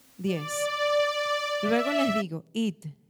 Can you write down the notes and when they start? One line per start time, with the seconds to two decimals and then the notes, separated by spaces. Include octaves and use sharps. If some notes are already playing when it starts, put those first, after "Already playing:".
0.27 D5
1.62 E5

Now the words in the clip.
10. Luego les digo, id,